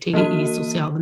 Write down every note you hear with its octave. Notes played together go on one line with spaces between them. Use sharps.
E3 A#3 F#4 D#7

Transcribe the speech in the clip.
til i sosiale